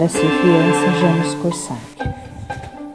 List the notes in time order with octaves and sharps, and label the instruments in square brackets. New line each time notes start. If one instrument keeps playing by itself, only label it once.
[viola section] D3 C5 A5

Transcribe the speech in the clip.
a ser criança, Janos Corsac.